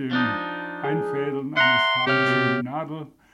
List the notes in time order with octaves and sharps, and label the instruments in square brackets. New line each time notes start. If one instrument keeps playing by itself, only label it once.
[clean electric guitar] F3 D4 D#4
[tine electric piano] G#4
[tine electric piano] E5 A#5 [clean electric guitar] F#5 [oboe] C6
[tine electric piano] C3 C#5 F6 [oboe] G4
[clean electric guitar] B2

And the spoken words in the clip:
dem Einfädeln eines Fadens in die Nadel,